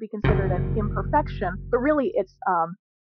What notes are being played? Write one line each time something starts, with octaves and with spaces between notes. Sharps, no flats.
F#1 E2 C3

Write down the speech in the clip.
be considered an imperfection, but really it's, um,